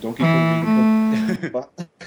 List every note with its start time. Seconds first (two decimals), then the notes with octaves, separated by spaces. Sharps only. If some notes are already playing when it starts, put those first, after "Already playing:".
0.20 E3
0.64 A3